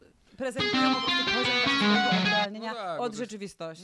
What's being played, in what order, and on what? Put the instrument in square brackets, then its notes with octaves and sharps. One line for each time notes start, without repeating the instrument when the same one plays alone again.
[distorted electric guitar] G#4
C4
C6
F4
G4
B3
C#4
G#3
F#5
F#3
G#4